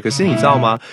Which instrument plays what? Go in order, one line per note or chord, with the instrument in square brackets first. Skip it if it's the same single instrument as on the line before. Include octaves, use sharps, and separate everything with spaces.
[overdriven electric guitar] C#3
A2
[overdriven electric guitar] B2 [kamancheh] E4
[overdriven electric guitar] A2
B2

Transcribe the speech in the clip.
可是其实你知道吗？